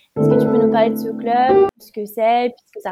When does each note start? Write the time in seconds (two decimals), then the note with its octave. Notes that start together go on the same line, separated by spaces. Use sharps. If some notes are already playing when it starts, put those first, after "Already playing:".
0.16 D3 A3 C4 E4 A4
0.31 B4
0.46 A4
1.49 G4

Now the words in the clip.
Est-ce que tu peux nous parler de ce club, ce que c'est, ce que ça